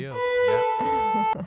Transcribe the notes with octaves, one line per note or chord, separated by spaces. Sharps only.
B4
A4
A4